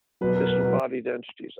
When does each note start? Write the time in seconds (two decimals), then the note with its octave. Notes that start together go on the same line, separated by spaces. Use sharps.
0.21 B2 F#3 B4
0.35 A#4
0.48 B4
0.61 B2 F#3 B4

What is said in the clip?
disembodied entities.